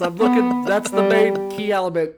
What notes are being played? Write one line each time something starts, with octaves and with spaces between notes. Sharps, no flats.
B3
G3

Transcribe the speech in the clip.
I'm looking. That's the main key element.